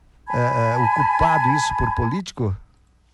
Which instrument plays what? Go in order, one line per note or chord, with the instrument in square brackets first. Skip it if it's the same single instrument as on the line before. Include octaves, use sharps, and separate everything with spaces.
[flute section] G#5 A5 B5 G#6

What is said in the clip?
eh, eh, ocupado isso por político?